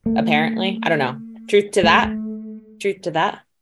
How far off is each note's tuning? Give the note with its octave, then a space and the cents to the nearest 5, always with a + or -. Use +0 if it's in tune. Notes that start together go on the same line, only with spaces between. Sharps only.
A3 +40
A3 -25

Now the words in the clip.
apparently, I don't know. Truth to that. Truth to that.